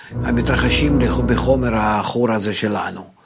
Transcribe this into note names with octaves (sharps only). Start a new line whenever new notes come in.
B1 F2 B2